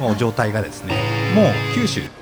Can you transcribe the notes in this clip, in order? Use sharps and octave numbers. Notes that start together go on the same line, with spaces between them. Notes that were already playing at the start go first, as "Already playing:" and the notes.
A2 C#3 E3 C#4 G#4 A#5